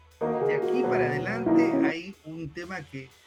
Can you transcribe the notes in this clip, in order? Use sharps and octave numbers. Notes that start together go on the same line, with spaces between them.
D#3 A#3 D#4 F#4 A#4
G#4
F#4
B2 F#3 B3
D#3 F#3 A#3 D#4 E4
C#4